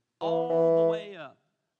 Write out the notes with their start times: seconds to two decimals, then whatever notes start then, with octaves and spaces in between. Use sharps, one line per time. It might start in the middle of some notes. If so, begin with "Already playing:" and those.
0.22 E3
0.50 E3